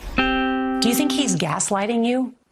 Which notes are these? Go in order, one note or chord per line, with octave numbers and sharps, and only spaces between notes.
C4 G4